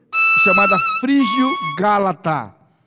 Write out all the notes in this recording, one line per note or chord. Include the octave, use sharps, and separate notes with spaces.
E6
C#6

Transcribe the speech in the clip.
chamada Frígio Gálata.